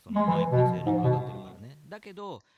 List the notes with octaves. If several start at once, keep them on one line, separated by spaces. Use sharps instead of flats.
G#3
E3
E3
B2
G#2
B2